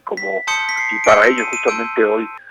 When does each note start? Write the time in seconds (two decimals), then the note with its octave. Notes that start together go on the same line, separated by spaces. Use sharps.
0.17 B6
0.47 A5 C6 D#6 G6 C#7
0.69 B6
0.77 C7
1.04 D7
1.08 C6 E6 G6 C#7
1.24 D7
1.38 D#7
1.53 D#7
1.68 A5 C6 E6 G6 D7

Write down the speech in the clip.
como y para ello justamente hoy